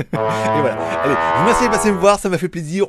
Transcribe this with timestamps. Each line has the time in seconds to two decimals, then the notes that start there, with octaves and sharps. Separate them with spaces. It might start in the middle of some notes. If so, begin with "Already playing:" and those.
0.14 A2
0.75 E2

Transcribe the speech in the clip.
Et voilà. Allez, je vous remercie de passer me voir, ça m'a fait plaisir.